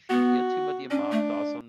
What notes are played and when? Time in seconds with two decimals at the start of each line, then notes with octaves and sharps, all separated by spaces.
0.10 B3 F#4
0.91 C#4 D4
1.12 A3